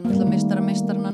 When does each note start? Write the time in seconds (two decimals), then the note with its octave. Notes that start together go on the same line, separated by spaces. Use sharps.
0.05 A#3
0.10 G3
0.16 B3
0.21 A3
0.27 D#3